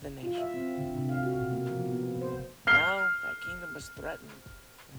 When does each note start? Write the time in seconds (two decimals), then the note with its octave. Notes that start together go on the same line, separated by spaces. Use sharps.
0.23 F4
0.38 E5
0.54 C4
0.77 D3
0.94 C3
1.09 F5
1.23 F#4
1.39 B2
1.52 A#3
1.71 F3
1.85 B3
2.21 C5
2.67 F6 C7 G7